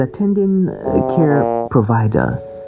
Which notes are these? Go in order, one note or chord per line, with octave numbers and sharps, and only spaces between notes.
C3
A#2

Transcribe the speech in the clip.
attending uh, care provider